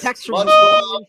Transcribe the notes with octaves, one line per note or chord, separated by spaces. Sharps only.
D#5